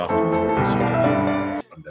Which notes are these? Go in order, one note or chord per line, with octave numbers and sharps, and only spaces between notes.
F2 E3 A3 A4 C5
A4 C5
A4
C2 B2 G3 G4
D5 F5
E5
G2 D3 G3 D5 F5
D5 F5